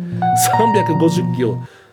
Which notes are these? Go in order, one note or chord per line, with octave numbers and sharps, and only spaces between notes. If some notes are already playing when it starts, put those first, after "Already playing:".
Already playing: F3
A#2
F#5
A#2
A#2 A#5
A#2
F3
B2
B2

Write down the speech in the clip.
350機を